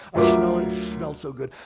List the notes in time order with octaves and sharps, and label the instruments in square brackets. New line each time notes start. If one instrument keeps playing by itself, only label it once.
[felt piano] D2 F#3 F4 A#4 E5 D6